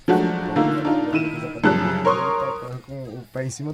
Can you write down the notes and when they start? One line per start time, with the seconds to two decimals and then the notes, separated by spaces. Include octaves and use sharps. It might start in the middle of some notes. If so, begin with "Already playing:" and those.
0.08 F3 F#3 G#3 A3 D4 F#4
0.56 D3 A3 A#3 D#4 F4
0.85 D4 D#4 F4
1.13 D#3 E4 D#7 E7
1.64 F#2 C#3 F3 G3 A5 F#6
2.05 A#4 C#5 C6 C#6 D#6